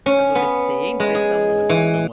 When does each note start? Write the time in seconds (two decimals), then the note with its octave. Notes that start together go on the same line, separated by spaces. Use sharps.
0.06 C#4
0.35 B3
1.00 G#3
1.15 G#4
1.69 E3